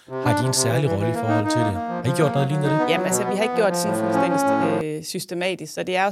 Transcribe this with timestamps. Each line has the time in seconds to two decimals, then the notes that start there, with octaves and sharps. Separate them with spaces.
0.09 C3
0.24 D4
0.39 C3
0.54 C3
0.69 E3
0.84 E3
0.99 E3
1.14 A#3
1.28 D#4
1.44 D#4
1.59 A#3
1.74 A#3
1.89 F3
2.04 F3
2.19 A#3
2.34 F#3
2.49 F#3
2.63 D#4
2.79 B3
2.93 F#3
3.09 B2
3.24 B3
3.38 B3
3.53 F3
3.68 F3
3.84 A2
3.99 F3
4.14 C#4
4.29 C#4
4.44 A2
4.59 F3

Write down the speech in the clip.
har de en særlig rolle i forhold til det. Har I gjort noget lignende det? Jamen altså, vi har ikke gjort det sådan fuldstændig øh, systematisk, så det er jo